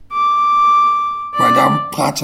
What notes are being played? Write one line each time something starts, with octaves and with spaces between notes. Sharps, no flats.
D6
D5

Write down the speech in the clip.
Maar daar praten